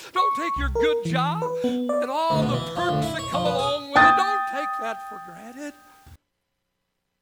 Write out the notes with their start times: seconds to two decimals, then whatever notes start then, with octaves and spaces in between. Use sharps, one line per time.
0.16 C#6
0.56 C2
0.75 A#4
1.05 E3
1.42 B4
1.64 B3
1.89 D5
2.30 D2
2.42 B2
2.54 E3
2.76 F3
2.89 D2
3.02 E4
3.19 C#5
3.33 F3
3.45 B3
3.59 G#4
3.96 G5 D#6 A6